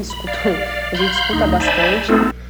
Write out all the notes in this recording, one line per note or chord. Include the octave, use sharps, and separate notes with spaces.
B5
D5 F5
F5 B5 C6 G6
D2 D#4
C5 D5 E5 G#5 A5 B5
A3 B3 C4 D#4 F4 A4